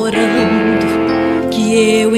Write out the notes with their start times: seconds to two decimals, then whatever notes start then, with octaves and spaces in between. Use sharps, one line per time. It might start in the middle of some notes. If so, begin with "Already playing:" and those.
0.15 E4 G#4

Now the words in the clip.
orando que eu